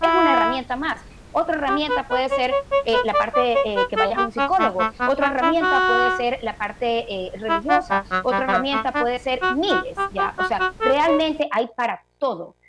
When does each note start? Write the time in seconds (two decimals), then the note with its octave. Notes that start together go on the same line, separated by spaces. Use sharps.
0.03 E4
1.68 G4
1.90 B4
2.11 B4
2.31 C#5
2.52 C#5
2.72 C#5
2.94 B4
3.14 D5
3.34 D5
3.55 C#5
3.77 B4
3.97 A4
4.17 G4
4.38 C#4
4.60 A3
4.80 A3
5.00 B3
5.21 C#4
5.42 E4
5.63 F#4
7.49 E4
7.70 D4
7.91 G3
8.12 F#3
8.31 G3
8.48 G3
8.53 F#3
8.73 A3
8.95 D4
9.42 F#4
9.70 F#4
9.98 G4
10.18 G4
10.39 F#4
10.60 F#4
10.81 A4
11.08 C#5